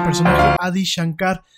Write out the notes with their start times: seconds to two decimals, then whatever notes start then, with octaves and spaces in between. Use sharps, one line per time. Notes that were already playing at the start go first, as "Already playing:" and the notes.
Already playing: F3
0.25 D2
0.39 F5